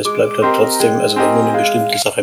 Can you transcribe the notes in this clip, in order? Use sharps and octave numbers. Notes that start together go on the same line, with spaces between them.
G#3 D6
D6
C4 G4 A#4 D#5 C6
A#5
G#3 G5
C4 G4 A#4 D#5 G#5
G#3 F5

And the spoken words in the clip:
es bleibt halt trotzdem, also wenn du eine bestimmte Sache